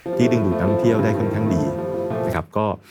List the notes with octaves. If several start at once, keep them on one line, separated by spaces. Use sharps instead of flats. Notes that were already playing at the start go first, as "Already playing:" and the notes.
F3
G3
A2 F3 A3
A2
F3 A3
F3 A3
G2
G2
D#3
D#3
A2 F3 A3
A2 F3
F3 G3
F3
A#2 F3 A3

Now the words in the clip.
ที่ดึงดูดนักท่องเที่ยวได้ค่อนข้างดีนะครับก็